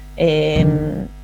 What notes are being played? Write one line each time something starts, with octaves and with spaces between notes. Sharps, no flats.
E3
D3